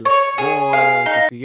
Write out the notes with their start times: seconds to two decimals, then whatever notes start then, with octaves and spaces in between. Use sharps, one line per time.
0.05 C#5
0.38 G#4
0.73 F5
1.06 D#4